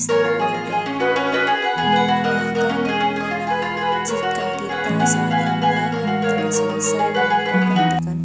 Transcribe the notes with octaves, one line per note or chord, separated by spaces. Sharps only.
A#4 C#5 G#5
F4
G#4 D#5
F4
G#4 D#5
C#4
F#4 B4 D#5
C#4
F#4 B4 D#5
G#4
B4 F#5
G#4
B4 F#5
F#4
A#4 D#5 F#5
F#4
A#4 D#5 F#5
C#4
G#4 D#5
C#4
G#4 D#5
F4
G#4 B4
F4
G#4 B4
F#4
A#4 C#5
F#4
A#4 C#5
C#4
G#4 B4 F#5
C#4
G#4 B4 F#5
F#4
B4 F5 G#5
F#4
B4 F5 G#5
F#4
A#4 C#5 F5
F#4
A#4 C#5 F5
D#4
A#4 C#5
D#4
A#4 C#5
G#4
B4 F#5
G#4
B4 F#5
B3
D#4 F#4